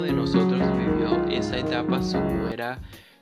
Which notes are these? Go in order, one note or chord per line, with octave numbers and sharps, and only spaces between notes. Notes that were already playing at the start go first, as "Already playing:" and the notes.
Already playing: F3
C#3
F#3
C#2
D#3
F4
G#2
D#3
F#3
C#2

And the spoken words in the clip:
de nosotros vivió esa etapa, su era